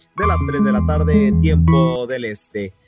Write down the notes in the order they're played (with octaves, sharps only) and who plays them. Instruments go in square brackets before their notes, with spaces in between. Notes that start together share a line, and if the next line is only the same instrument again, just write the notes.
[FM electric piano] C#6
E2 C6 D6
C#3
G#3
E2
E2
G#3
E2
E2
E3 B5 C#6